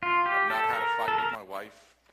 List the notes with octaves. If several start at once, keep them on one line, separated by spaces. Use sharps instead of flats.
F4
G4
A4
A#4
A4
A#4